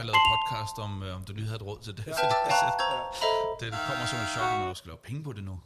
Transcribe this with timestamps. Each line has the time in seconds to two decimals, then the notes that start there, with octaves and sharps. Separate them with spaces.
0.13 A5 C6 C7 F#7
0.25 F7
2.17 B4 E5 G5 A5 F6 G6
2.30 E5 G5 A5 D6 E6 A6
2.49 F5 G5 A5 A#5 C#6 F#6
2.79 C5 A#5 C#6 E6 G6 G#6
2.91 F7
3.21 A4 C5 D#5 E5 A#5 B5
3.73 D#3 E5 F5
4.40 F#4